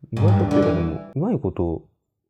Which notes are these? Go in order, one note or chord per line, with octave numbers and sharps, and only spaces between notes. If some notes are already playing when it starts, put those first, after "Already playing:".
G#2
G2
E2
D3
E3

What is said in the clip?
意外とっていうかでも、うまいことを